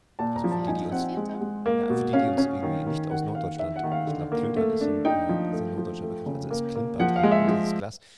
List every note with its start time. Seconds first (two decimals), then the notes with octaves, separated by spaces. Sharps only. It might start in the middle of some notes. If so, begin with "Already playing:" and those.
0.19 A#2 A5
0.36 A#5
0.44 F3
0.51 A5
0.67 D#4 G#5
0.92 C4 F#5
1.17 G#3
1.41 G#3
1.66 A#3
1.90 B2
2.13 C#4 F5
2.38 C#4
2.63 D#3
2.86 D#3
3.11 D#3 F#5
3.35 D#3 F5
3.59 D#3 E5
3.76 F#5
3.83 D#3
3.92 F5
4.07 D3
4.32 A#3
4.56 A3
4.81 D4
5.05 D#4 G5
5.29 F3
5.53 A3
5.78 F3
6.03 A3
6.26 C#3
6.51 A#3
6.75 A#3
7.00 F3 F#5
7.16 F5
7.23 G#3
7.32 E5
7.48 F3